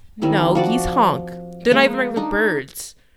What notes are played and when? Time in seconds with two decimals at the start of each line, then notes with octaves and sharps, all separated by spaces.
0.22 D#3 G3 C4 E4
0.55 F3 F#4 D5
1.71 G#3 A#3
2.16 D4 D#4